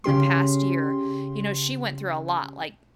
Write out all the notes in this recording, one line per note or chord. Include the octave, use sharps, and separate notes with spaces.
C#3 C#4 G4 C6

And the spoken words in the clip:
the past year you know she went through a lot like